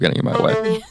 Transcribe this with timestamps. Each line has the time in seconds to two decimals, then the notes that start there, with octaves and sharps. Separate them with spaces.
0.34 A#3
0.48 A3
0.64 A3